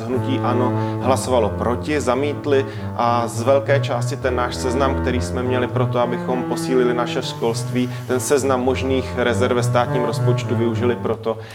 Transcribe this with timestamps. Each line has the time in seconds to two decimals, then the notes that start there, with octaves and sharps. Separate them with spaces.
0.11 A2
0.99 G2
1.29 F2
1.88 F2
2.18 A2
2.48 A2
2.76 G2
3.06 A2
3.36 A2
3.65 B2
3.94 B2
4.24 E2
4.53 E2
5.12 F2
5.43 A2
5.71 B2
6.01 F3
6.31 E3
7.20 D3
7.50 B2
8.09 A2
8.38 G2
8.67 F2
9.26 G2
9.56 B2
9.86 D3
10.15 B2
10.44 A2
10.75 G2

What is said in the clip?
Hnutí ANO hlasovalo proti, zamítli a z velké části ten náš seznam, který jsme měli pro to, abychom posílili naše školství, ten seznam možných rezerv ve státním rozpočtu využili proto,